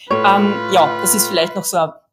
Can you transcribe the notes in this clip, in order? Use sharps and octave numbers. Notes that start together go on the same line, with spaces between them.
A2 F4 B4 C#5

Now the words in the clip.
Ähm, ja, das ist vielleicht noch so eine